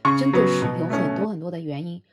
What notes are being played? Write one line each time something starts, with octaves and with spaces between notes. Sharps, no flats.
C#3 C#6
F#3 B3
B2
A3 C#4